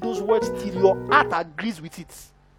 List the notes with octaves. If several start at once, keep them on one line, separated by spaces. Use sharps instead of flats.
F#4
G#4
A#4
B1 B4
B2 A#4
G#4